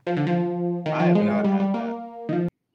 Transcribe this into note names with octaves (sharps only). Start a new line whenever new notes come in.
F3
D3
F3
D#3
F3
G#3
G3
G3
A#3
D#3
F3